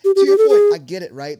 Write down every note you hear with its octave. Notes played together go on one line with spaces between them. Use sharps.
G4
G4
G4
A4
G#4